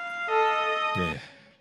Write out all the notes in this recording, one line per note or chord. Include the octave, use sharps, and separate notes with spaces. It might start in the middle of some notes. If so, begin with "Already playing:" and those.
Already playing: F5
A4 D#5